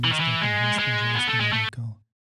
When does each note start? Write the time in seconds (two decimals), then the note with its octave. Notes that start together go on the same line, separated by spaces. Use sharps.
0.05 E3
0.12 D#3
0.20 E3
0.41 G#3
0.79 G#3
1.15 B3
1.28 A3
1.40 G#3
1.52 A3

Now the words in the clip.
mesta a tam hlasno a žalostne nariekal.